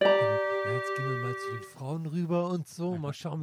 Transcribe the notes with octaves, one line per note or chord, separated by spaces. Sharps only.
G4 D5 A#5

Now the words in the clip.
die dann, ja, jetzt gehen wir mal zu den Frauen rüber und so, mal schauen,